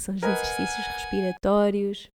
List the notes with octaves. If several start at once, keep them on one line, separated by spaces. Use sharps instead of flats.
A#4 B4 D#5 F#5 G#5